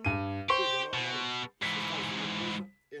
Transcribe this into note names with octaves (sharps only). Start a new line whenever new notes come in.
G2 D#7
G4 C5 C6 C#6
B2
G#2 E3 B6